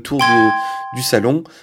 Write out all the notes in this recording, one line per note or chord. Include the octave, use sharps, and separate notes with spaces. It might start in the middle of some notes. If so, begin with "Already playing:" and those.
G5 C6 G#6